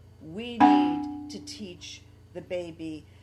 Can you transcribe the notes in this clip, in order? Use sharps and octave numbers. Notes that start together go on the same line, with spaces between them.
C4 D4 F#5 G#5